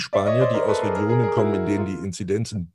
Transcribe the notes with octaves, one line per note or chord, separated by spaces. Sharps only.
D5 E5
C#5 D#5
C5 D5
A#4 C5
A4 B4
G#4 A#4
G#4 A#4
G#4 A#4
G#4 A#4
E4 F#4
F4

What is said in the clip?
Spanier, die aus Regionen kommen, in denen die Inzidenzen